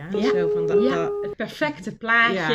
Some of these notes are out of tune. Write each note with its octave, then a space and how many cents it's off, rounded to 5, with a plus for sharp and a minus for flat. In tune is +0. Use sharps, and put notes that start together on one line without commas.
G#4 +10
G#4 -30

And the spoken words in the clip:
hè? Ja, Zo van dat, ja, dat- het perfecte plaatje.